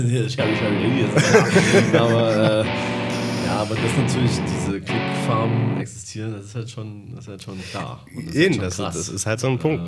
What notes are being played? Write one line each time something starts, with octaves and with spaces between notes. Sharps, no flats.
A2 F3 G#3 C4
A2 E3 A3
A#2 F#3 B3 D4
F2 C3 D#3 F#3 A3
C#3 F#3 A3 C#4 F#4